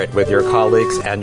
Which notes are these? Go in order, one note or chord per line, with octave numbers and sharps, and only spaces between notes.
D5
A4
F#4